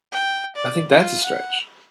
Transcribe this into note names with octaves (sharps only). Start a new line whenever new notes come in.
G5
D5
F4
F#5